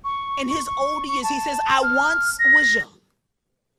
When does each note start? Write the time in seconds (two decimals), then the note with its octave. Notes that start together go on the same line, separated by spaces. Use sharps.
0.04 C#6
0.49 C#6
0.66 C#6
1.08 C#6
1.23 A5
1.83 F6
2.39 A#6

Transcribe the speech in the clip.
in his old years, he says, I once was young,